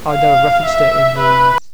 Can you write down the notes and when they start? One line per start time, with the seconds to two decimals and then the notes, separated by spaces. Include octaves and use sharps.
0.12 F5
0.65 E5
1.19 B4